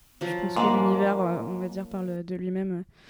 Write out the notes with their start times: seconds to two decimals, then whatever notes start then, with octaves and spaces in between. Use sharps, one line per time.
0.21 F3 F#3
0.56 G#2 A#3 D4 D5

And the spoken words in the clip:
je pense que l'univers, euh, on va dire, parle de lui-même euh,